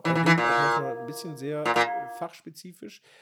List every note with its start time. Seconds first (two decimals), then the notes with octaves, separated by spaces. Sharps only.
0.05 E3
0.15 E3
0.26 E3
0.38 A#2
1.65 A#2
1.76 A#2